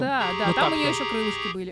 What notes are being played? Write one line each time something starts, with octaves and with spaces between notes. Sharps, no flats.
G4 G#4 A#5 C#6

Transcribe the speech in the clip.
да, да, Ну, там у нее еще крылышки были.